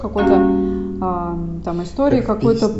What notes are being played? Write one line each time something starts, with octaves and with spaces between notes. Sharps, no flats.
G3 A#3 C#4 F#4 G4 F5